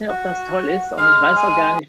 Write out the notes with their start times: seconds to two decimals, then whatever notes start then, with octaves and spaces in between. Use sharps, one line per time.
0.09 F#4
0.98 G#3 F6
1.36 G#5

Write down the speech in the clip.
nicht, ob das toll ist und ich weiß auch gar nicht,